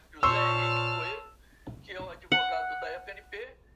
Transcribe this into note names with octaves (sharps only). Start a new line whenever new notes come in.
A#2 C5 C#5 A5 E6 F6
F#5